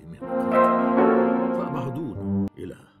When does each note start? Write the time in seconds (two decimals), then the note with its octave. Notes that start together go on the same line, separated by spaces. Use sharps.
0.21 F3 A#3 C4
0.52 C5 D#5 E5
0.97 C#4 F#4 A4
2.15 G2